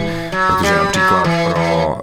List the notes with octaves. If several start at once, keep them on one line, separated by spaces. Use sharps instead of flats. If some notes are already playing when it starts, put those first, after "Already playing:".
Already playing: E3
F#3
G3
F#3
E3
E3